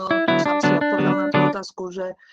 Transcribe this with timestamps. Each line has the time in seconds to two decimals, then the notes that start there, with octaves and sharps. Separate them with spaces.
0.11 E4
0.28 D3 F#3 B3 E4
0.46 D4
0.63 D3 F#3 B3 D4
0.81 D4
0.98 D3 F#3 B3
1.34 D3 F#3 B3 D4